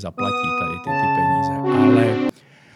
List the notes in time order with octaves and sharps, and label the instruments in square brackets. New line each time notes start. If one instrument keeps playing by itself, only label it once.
[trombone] B3 [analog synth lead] D#6
[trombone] C#3 [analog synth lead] A5
[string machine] C4 D4 [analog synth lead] F#4